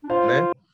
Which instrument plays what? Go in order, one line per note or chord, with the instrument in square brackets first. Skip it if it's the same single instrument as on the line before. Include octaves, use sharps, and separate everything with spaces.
[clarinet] D4
[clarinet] F4 [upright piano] C5 F5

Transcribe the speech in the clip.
né?